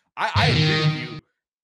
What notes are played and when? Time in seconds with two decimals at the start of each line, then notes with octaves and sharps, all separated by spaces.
0.36 G#2
0.42 D#3
0.48 B2
0.54 D#3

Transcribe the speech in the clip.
I, I agree with you.